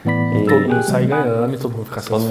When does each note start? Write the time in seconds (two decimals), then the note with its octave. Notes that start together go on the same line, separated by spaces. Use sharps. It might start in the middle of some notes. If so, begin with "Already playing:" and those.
0.05 A2 E3 B3 D5 B5 B6
0.46 F#3 E6 A6 A#6
0.68 G4 G#4 G5 G#5 F#6
0.88 C3 E3 F#3 G#3
1.12 F#5 G#5 B5 D#6 F#6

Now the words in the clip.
E todo mundo sai ganhando e todo mundo fica satisfeito.